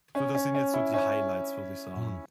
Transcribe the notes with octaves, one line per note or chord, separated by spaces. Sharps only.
C#4
C#4
C#4
E4
C#4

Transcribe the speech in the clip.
So, das sind jetzt so die Highlights, würde ich sagen. Hm.